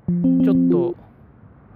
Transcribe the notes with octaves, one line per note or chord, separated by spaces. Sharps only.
F3
C4
C4
F3
F4